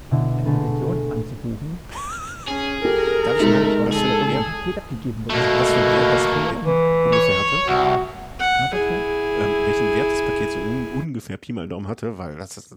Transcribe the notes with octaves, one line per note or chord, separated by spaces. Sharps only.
B2 D3 E4
D3 A3 G#4 A4 B4
C#4 G#4
G4 A4 A#4 A#5
G#3 A3 D#4
G#4 A4
B2 A3 A#3
E3
C#5
C2 F#4
F#5
E4 G#4